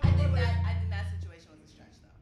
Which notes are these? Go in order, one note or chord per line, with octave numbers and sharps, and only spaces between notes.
F2 A#2 D3 F3